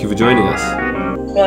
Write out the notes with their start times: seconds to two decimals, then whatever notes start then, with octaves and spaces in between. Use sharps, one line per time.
0.22 G3 G4 B4 C#5
0.51 F#3 G#4 F5
0.78 B3 F#4
0.95 F#3 G3 C#4